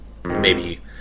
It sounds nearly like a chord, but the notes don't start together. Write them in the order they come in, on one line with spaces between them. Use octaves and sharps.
F2 D#3 G#2